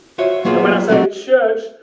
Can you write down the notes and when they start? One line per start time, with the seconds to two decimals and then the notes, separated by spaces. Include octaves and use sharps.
0.18 F4 F#4 C5 C#5 E5
0.45 F#3 A#3 B3 F4 G#4
0.89 F#3 A3 C4 D4 A4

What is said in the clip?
And when I say church,